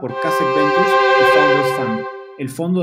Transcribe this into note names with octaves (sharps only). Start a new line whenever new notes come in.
G4 C5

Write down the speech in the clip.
por Kasek Ventures y Founders Fund, el fondo